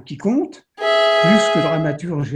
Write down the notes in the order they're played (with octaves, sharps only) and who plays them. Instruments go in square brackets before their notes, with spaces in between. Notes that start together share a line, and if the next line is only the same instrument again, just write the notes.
[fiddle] G#4 E5